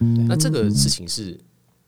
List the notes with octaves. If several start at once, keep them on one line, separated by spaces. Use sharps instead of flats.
A#2
D#3
G#2
C#2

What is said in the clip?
对，那这个事情是